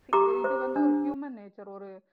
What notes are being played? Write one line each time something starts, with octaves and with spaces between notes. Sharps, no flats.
G4 A#5 D6
C5
D4